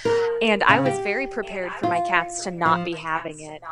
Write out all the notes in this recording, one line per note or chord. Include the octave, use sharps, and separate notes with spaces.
A#4
C#3
G4
F4
F3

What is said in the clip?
and I was very prepared for my cats to not be having it.